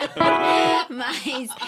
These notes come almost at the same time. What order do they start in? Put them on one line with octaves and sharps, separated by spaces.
E4 G#4 B4 F#4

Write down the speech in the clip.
Mas